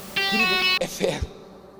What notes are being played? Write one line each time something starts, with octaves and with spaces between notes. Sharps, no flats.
G4
F#4
F#4